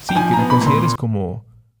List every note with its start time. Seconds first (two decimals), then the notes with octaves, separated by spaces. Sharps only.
0.09 G5
0.15 F3 G#5
0.33 A#5
0.39 B3
0.50 B5
0.61 A#2
0.67 C6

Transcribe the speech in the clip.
sí, que lo consideres como...